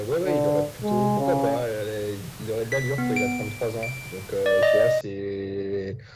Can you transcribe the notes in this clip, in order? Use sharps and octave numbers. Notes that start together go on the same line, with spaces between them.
D3
G#3
C#3
B6
B3
D7
D7
D5
D#5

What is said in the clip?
Ouais, ouais, il aurait plutôt. Pourquoi pas euh, Il aurait de l'allure, quoi. Il a 33 ans. Donc, euh, tu vois, c'est